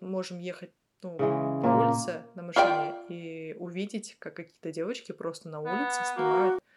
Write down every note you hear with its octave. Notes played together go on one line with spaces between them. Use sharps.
C#3 E3 G#3
A#2 A#3
F4 D5 G5
B3
A#3 F#4